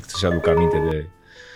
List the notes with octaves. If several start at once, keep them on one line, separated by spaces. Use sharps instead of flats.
D6
D#5
G#4
A#5
D#4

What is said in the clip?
să-și aduc aminte de,